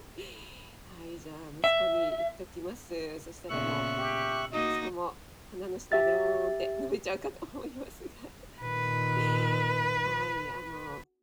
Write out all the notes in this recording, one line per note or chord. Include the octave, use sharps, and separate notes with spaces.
E5
A#2 C#3 B3 E5 C#6 F#6
G4
A#3 D#4 F#4 D#5
G4 E5 A6
A#2 D#3 B4